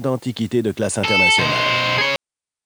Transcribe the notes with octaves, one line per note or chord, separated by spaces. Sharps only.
A4
B2 C5
G#4 C#5